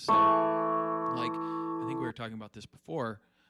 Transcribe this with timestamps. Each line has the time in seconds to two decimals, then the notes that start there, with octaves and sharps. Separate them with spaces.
0.08 E3 A3 C#6